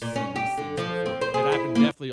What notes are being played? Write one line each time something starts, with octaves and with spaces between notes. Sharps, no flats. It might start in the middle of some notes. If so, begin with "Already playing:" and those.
A#2
C#4
G4
D3
F3
C4
C5
G#4
E4
A#3